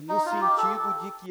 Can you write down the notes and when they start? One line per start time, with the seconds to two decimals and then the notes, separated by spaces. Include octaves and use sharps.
0.09 D#4
0.26 F4
0.41 G4
0.58 A4